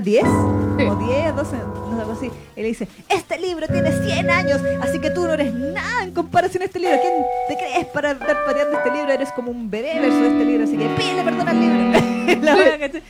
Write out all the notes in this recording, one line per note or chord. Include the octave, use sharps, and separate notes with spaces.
G1 D2 A2 D3 G#3 B6
F2 A2 D3 G#3 C#5
B4 F#5 G5
D5 G5
F#5 B5
B3 D4 E4
D#3 C#4 F#4
G3 A#3 B3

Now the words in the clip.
¿10? Como Sí. 10, 12, no sé, algo así. Y le dice, este libro tiene 100 años, así que tú no eres nada en comparación a este libro. ¿Quién te crees para estar pateando este libro? Eres como un bebé versus este libro, así que pídele perdón al libro. La Sí, wea, ¿cachai?